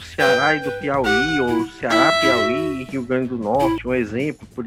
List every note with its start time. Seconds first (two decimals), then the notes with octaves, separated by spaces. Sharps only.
0.20 B4 G5
0.64 B4
1.05 G4 F#5
1.48 E4
1.90 E4 E5
2.22 E4
2.33 F#4
3.60 E4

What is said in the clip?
Ceará e do Piauí, ou Ceará, Piauí e Rio Grande do Norte, um exemplo, por